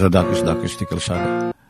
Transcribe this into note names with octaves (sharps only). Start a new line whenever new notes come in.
A#2 F3 C#5
A#2 F3 F5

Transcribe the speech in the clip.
adakis-dakis ti kalsada.